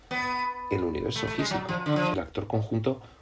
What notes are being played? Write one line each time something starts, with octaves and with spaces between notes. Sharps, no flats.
B3
A3
A3
G#3
F#3
F3
D3
F3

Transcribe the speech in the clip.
El universo físico, el actor conjunto,